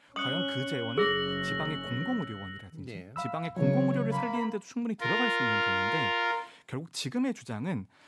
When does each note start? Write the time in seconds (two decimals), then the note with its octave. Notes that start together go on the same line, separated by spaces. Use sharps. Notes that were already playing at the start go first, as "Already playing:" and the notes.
0.16 C#4 D#6 F#6 C#7 F#7
0.97 F#1 C#4 G#4 E6 A#6 F#7
3.16 F5 B5 E6
3.56 C#3 E3 F#3 C#5
4.10 A#3 B5
5.00 F4 A#4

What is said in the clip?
과연 그 재원이 지방의 공공의료원이라든지 네. 지방의 공공의료를 살리는데도 충분히 들어갈 수 있는 돈인데 결국 지금의 주장은